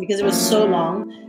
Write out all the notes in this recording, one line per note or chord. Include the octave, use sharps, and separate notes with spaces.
F3 F#3 A3 A#3 C#4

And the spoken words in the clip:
because it was so long.